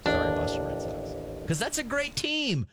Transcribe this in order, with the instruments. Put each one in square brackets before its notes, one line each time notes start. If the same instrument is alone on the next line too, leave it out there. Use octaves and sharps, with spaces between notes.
[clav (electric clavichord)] A1 D#2 [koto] D4